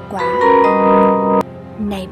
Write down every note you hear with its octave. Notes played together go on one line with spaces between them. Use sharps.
F#4 B4 B5
C#4 A#4 A#5
G3 D#5 D#6